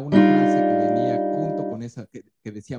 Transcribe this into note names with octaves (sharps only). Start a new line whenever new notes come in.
G3 D4 D#4 F4